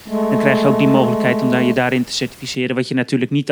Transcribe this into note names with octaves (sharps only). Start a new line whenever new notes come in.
G#3 A3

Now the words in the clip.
Dan krijg je ook die mogelijkheid om je daarin te certificeren, wat je natuurlijk niet